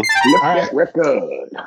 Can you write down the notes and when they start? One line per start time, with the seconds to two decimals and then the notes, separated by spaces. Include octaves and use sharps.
0.03 C7
0.09 A5
0.15 G5
0.21 A#5
0.27 B5